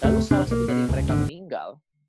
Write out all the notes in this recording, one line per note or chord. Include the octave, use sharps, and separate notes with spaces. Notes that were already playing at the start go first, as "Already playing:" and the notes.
F#1 C#2 C3 A3
E1 C3 C4 D4
B1 A#3
B2
D#1 C#2
G#1 D#2 D3